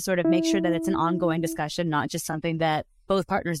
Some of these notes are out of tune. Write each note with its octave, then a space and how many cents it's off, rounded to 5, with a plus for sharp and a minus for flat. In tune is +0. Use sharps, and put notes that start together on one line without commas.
E4 -15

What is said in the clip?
sort of make sure that it's an ongoing discussion, not just something that both partners